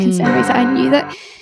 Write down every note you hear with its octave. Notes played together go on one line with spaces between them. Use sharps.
G1 D3 G3 C5 F#6 A#6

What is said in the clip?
Mm. concerned me. So I knew that